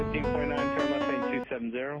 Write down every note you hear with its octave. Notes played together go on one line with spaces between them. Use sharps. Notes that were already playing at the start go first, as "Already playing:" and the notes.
Already playing: A3
B3
C#4
D4
C#4
B3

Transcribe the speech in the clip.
15.9, turn left lane 270. Uh,